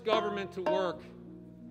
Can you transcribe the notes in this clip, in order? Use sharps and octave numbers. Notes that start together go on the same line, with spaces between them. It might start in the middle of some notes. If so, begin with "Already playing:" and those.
F4
D#4